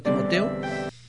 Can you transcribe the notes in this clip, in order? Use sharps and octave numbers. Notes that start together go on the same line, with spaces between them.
E2 D3 G3 C4 D5
E5
G5
E5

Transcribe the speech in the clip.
Timoteo,